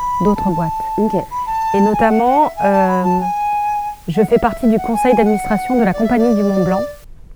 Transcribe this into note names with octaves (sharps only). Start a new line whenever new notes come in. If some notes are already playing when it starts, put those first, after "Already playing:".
Already playing: B5
A5
A5
B5
A5
G#5
F#5
F#5
E5
G#5
A5
B5
A5
G#5
F#5
E5
E5
E5
F#5
G#5
G#5
F#5
D5
E5
D5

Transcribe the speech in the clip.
d'autres boîtes. Et notamment, euh, je fais partie du conseil d'administration de la Compagnie du Mont Blanc,